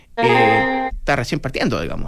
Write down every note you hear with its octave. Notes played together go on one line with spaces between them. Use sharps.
A#3
A#4
G#4
C4